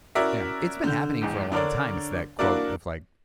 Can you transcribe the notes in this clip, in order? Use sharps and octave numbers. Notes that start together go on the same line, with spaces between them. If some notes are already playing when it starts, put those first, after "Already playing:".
C#4 E4 F#4 A#4 D5 E5
D3 G6
A#1 E2 G#2
D3 D4 A#4 C#5 D5
A#3 D4 E4 F#4 A#4 D5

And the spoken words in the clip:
Yeah. It's been happening for a long time. It's that quote of like,